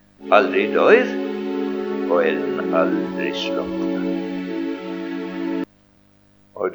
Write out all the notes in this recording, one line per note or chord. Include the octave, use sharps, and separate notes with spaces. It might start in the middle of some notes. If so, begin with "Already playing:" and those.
G#3 C#4 F#4 A4
F#3 C#4 E4 A4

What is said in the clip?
aldri dør, og elden aldri slokna. Og